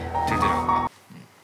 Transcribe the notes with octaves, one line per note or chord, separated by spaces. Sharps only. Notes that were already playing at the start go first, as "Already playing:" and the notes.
Already playing: E1 E2
G5 A#5
B2 D#6
A#5 C#6
A#5 C#6